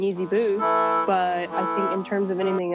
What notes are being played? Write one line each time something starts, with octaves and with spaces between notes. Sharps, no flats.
F#2
E3 A3 E4 A4
F#2
E3 A3 E4 A4
E2
C#3 G3